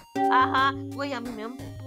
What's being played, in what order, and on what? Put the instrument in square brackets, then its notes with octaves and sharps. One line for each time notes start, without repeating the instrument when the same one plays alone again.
[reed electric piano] C#4 [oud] G4